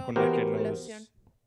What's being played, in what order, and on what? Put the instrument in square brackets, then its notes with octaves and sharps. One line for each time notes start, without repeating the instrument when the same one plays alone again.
[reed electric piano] E3 B3 F#4 G4 A#4 C5